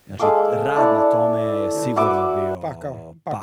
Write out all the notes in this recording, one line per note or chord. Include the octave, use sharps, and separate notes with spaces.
G#3 A4 F5 D6
D4 E4 C#5 D5
F#4 B4 E5 D6